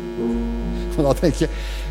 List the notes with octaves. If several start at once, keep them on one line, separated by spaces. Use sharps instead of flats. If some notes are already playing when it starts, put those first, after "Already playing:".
Already playing: A#1 A#2
A#2 F#3 A#3
A#1